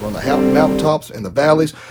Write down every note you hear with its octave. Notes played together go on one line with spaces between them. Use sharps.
D3 G3 C4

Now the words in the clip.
We're on the mountaintops, in the valleys,